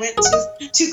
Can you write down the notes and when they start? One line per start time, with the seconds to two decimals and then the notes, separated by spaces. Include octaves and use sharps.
0.18 G#4
0.25 F#5
0.33 D#5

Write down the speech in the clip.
went too too